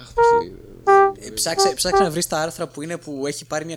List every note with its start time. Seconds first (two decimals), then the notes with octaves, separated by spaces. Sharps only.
0.18 A#4
0.88 G4
1.58 G4
1.92 G4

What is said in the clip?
Αχ, πώς λέει. ρε, μαλάκα, Ε, Ψάξε, ψάξε να βρεις τα άρθρα που είναι που έχει πάρει μια